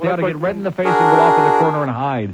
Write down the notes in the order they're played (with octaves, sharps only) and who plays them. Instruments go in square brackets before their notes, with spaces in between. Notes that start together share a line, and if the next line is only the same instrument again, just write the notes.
[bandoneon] D4 F#4 G#4 A#4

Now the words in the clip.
Well, they ought to that's get like red in the face and go off in the corner and hide.